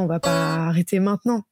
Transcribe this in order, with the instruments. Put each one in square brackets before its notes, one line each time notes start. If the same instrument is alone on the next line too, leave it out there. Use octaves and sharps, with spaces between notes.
[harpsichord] C#4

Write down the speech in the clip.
On va pas arrêter maintenant.